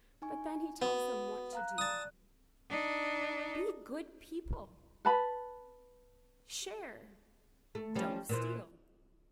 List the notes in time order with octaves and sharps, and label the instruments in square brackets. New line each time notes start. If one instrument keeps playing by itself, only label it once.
[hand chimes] D#4 G#5 C#6
[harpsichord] B3 [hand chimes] F#4
[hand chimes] F5 A#5 F#6
[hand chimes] D5 F#6 [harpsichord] A5 D#6
[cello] D4 D#4
[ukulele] B4 A5 B5
[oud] A3
F3 G3 C#4
A#2 E3 C5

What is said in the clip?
But then he tells them what to do. Be good people. Share. Don't steal.